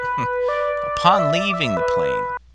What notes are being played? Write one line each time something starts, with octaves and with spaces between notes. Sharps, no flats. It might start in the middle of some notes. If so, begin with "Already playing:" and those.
Already playing: B4
D5
E5
D5
D5
E5
E5
B4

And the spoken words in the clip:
Upon leaving the plane,